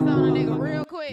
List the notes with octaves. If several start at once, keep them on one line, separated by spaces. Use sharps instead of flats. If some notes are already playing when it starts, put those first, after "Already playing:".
Already playing: C3 D#3
D2